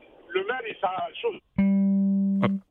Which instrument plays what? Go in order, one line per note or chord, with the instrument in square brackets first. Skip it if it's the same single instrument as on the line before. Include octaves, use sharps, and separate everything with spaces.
[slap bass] G3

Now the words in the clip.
le maire, il sa chose.